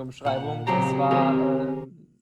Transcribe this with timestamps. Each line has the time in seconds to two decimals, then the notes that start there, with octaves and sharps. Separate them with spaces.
0.25 A#2 F#5
0.67 B1 C#3 F#3 C4 G4 A#5
1.11 D#3 C4 G4 G#4 A#4 C#5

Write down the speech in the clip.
Umschreibung. Es war äh,